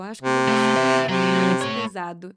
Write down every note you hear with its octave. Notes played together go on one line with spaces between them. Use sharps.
C3
A3
B4 E5
C3 F#3
A2 C#5